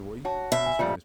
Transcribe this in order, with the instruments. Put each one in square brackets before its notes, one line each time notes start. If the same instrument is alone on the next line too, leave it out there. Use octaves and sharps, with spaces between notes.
[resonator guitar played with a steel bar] F#4 [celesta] C#5 A5
[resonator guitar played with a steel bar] B2 [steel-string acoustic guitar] E5
[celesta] G#5
[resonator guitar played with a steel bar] F2 A#2 G3 [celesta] F4 D5 C#7